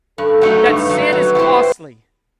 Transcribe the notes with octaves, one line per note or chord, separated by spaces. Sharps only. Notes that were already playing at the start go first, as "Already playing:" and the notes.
G2 A4
F#3 A3 D#4
G2 B4
F#3 A3 D#4
F#3
A3 E4 G4 C5